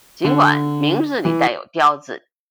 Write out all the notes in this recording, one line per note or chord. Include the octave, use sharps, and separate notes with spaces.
D3
E3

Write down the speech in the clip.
尽管名字里带有“雕”字，